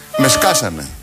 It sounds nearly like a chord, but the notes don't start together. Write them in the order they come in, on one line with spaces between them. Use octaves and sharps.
D#5 D4 D5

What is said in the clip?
Με σκάσανε.